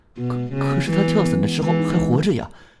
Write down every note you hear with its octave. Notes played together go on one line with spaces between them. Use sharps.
B2 F#4
G#3
C#3 B3
B3
E3 G#3
B3
B3
G#3
E3 G#3
D#4
G#3